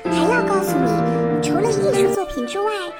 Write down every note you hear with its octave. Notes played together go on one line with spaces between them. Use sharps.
F3 E4
D4
G3
G3
E3 F4
E3
A#3
A#3
D3
D3
C3
G3
A#3 G4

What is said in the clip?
还要告诉你，除了艺术作品之外，